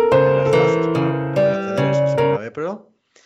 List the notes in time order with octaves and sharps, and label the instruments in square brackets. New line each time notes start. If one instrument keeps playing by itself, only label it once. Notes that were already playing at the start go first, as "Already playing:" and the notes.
Already playing: [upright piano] A4 A#4
[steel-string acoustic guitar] C#3 [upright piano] C5
[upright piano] A4
[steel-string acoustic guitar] E3 [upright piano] A#4
[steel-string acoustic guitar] C#3
G3
C#3
[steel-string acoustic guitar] C#3 [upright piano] A#4